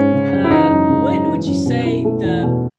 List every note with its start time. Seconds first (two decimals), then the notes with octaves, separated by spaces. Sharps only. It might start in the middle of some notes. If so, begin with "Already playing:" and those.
Already playing: G#2 C#4
0.13 C#3
0.32 F#2
0.44 E4
0.51 E3 D#4
0.71 F#2
0.90 C#3
1.08 F#2
1.28 E3
1.47 F#2
1.66 B2
1.85 E4
2.05 A3
2.24 E2
2.43 B2